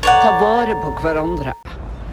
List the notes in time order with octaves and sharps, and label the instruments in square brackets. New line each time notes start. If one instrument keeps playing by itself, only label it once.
[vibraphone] A4 A#5 [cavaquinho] C#5 D5 F#5